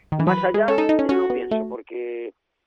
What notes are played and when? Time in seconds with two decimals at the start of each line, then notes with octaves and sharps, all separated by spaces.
0.12 D#3
0.20 E3
0.27 F#3 B4
0.54 G#3
0.68 C#4 A4
0.78 D#4
0.89 D#4
0.99 C#4
1.09 C#4 F#4
1.30 B3
1.51 A3